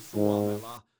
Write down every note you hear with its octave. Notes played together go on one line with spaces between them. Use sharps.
G#2